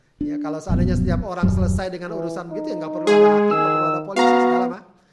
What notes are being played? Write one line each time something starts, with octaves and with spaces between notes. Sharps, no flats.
D4
D1 A#1 F#2 B2
D#1 F#2 F#3 G3
E3
D#4
G#3 G#4
D#3 E6
B3 F#4 F5 A#5